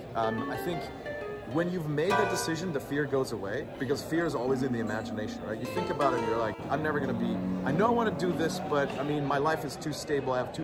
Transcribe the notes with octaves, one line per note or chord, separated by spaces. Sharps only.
A4
C#4
G4
F5
D5
G#4
D#5
A#2 A#3 B3 G4 B4
A#3 C4
C5
A4
E4
A#4
F#2 A#2 C#4